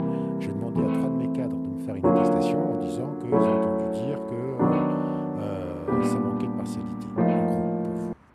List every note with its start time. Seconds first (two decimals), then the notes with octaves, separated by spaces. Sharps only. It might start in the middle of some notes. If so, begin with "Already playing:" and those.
Already playing: C3 E3 G3 A#3
0.76 E3 A3 C4
2.03 D3 F#3 A#3 C#4 F4
3.32 F#3 A3 C#4 E4
4.59 D#3 F#3 B3 D4
5.88 A#2 G3 B3 D4 G4
7.16 A2 F3 A#3 D#4